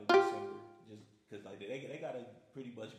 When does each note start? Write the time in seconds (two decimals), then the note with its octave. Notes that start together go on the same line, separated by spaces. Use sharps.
0.09 F4 G4